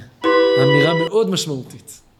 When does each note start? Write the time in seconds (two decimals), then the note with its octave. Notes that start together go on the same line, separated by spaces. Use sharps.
0.24 E4 G4 B4 B5 C6